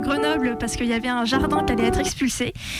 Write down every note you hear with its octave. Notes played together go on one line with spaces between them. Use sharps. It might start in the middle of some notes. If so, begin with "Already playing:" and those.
Already playing: A2 D4 F#4
A4
G2 E3 G3
G4
F#4